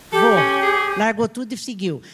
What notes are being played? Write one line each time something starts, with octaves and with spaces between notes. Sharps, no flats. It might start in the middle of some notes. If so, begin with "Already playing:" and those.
G4 A4
C#4
G#4